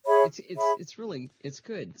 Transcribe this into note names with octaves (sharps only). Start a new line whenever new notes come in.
G#4 C#5 E5 B5
G#4 C#5 E5 B5